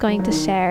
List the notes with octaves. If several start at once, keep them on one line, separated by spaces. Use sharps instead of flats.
F#3
F#3
D#3